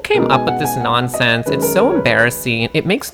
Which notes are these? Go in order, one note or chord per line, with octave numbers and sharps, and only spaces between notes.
B2 G#3 B3 D#4 A#4
G#5
F#5
G#5
F#5
D#5
F#2 D#3 G#3 C#4 B4
A#4
A#4
C#5
B4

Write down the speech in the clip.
came up with this nonsense? It's so embarrassing. It makes